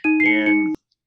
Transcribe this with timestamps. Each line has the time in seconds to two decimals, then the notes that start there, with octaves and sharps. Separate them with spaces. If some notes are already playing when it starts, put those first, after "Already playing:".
0.04 D#4 D#7
0.20 C7
0.26 D#4 C#7
0.46 D#4 C#7